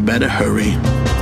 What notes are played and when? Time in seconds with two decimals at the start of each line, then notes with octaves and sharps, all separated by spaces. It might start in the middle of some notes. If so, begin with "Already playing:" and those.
Already playing: G#1 G#2
0.64 C2 C3 A#3